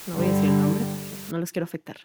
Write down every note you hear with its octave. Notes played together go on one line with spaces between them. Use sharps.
G2 D3 G3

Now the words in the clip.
No voy a decir el nombre porque no los quiero afectar.